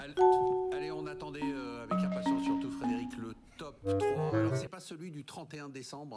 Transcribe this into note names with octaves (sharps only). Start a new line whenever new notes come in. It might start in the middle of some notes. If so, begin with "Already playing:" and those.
F#4 F#5 A5
C#4
F#3
D#5
C#4
C#4
B3
G2
G#4
D#3
A2
C3